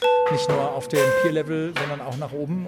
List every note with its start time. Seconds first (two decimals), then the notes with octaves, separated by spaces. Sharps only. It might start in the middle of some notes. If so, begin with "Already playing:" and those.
0.02 B4 A5
0.96 C5